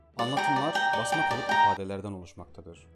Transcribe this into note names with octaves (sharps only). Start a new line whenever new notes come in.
D5
G5 A#5
D5
G5 A#5
D5
G5 A#5
D5
G5 A#5